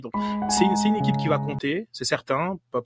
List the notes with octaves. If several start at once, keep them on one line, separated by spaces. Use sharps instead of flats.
G#3 B5
F#5
G#5
G#3 A#5
C#3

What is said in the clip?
Donc c'est une, équipe qui va compter, c'est certain,